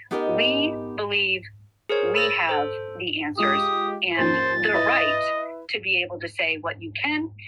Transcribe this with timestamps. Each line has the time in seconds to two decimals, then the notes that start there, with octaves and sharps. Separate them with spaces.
0.11 B3 D#4 G4 A#4 D#5 G#5
1.89 G#4 A#4 C5 C#5
2.15 B5 E6 A6 A#6
2.49 A4 C5
3.38 G#3 F4 G4 D#6
4.18 D#2 F3 C#4 C5 A6
4.74 E4 B4 D#5 E5